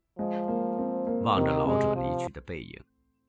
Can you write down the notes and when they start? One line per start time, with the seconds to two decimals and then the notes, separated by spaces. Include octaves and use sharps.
0.19 F3 G#3
0.48 A#3
0.79 C4
1.07 A#3
1.36 C3 D#3
1.66 C3 G#3
1.96 F3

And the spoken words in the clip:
望着老者离去的背影，